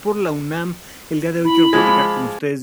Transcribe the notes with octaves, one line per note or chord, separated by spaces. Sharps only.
E4 B5
F3 G#3 D6 G#6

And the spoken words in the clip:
por la UNAM. El día de hoy quiero platicar con ustedes